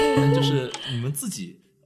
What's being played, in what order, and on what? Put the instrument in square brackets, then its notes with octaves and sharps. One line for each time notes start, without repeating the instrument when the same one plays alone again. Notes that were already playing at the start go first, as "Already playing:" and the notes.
Already playing: [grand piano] A4
[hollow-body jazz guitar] C#3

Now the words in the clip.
但就是你们自己